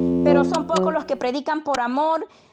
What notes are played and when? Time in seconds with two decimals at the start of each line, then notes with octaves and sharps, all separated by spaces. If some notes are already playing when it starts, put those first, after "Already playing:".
Already playing: F2
0.26 F3
0.73 F#3